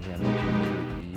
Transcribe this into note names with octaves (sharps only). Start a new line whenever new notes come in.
B2 G#3 B3 D#4 G4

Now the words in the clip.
vient mettre une mélodie